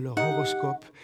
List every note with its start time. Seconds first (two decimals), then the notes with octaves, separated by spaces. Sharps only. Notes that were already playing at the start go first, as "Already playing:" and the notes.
0.17 D#4 G4 F#5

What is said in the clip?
leur horoscope